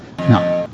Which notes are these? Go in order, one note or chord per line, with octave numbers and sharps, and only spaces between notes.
F2